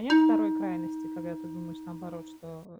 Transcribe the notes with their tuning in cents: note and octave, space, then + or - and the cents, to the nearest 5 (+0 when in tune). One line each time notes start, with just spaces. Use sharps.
D#4 +25